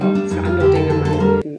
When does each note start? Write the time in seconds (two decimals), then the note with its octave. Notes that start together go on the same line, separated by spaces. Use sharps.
0.01 G3 D#4
0.15 D4
0.30 F2 D#4
0.45 F4
0.60 D3 G4
0.75 A4
0.90 F2 A4
1.05 A4
1.13 C5
1.20 G3 A#4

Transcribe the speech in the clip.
auch für andere Dinge in meinem Leben.